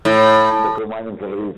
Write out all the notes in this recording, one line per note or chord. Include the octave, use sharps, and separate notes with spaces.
A2